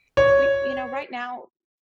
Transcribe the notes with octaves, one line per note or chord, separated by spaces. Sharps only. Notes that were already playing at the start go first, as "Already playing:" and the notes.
C#5